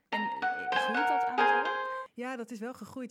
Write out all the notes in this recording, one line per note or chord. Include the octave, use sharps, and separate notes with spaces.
A#5
F#5
C5 G#5
A#4 F#5
G#4 A#4 C5 G#5
C5